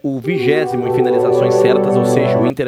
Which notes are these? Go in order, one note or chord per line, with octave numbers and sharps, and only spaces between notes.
G4
B3 F#4
B3
G4
B2
B3 A4
B2 B4
C#5
B2 D5
G3 C#5
G3 A4
A4
B3 G4
G3 F#4
B2 E4
B2 E4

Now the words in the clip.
o vigésimo em finalizações certas, ou seja, o Inter